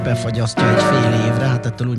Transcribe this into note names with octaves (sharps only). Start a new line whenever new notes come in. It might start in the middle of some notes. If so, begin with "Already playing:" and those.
Already playing: A#2 F#3 E5
G#2 D#3 F#3
D5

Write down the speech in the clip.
befagyasztja egy fél évre. Hát ettől úgy